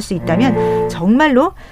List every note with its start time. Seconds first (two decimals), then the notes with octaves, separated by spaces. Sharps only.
0.17 A#2 F3
0.55 A4